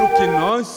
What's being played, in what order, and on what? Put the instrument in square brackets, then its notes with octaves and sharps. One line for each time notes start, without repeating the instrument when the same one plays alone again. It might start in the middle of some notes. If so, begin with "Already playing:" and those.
Already playing: [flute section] G4 G5
A#4